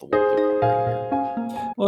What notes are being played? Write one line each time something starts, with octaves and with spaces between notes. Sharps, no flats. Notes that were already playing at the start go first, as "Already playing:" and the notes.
D#4 G#4 C5
D#4
A#2 F5 G#5
A#2
C#4 F5 G#5
A#3
G#5